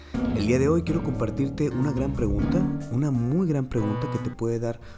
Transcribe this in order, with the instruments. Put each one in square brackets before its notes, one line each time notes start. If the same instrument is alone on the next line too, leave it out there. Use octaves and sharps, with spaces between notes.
[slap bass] B1 B2 A#3
E2 A2 A3
D#1 G#2 G3
A#2
C2
D3 F3 A#3 C#4
[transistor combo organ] B2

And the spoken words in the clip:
El día de hoy quiero compartirte una gran pregunta, una muy gran pregunta que te puede dar